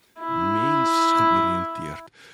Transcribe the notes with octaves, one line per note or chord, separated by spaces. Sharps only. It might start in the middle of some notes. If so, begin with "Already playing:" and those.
E4